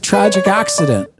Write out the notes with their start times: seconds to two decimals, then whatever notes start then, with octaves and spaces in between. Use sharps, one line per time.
0.13 B4
0.24 C#5
0.34 C#5
0.46 D5
0.57 D5
0.78 D5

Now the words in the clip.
tragic accident.